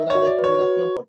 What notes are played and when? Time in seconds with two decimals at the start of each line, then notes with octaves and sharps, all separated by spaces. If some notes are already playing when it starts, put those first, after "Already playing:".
Already playing: E5
0.10 C#5
0.15 F#4
0.27 D5
0.39 B4
0.44 C#5
0.61 F#4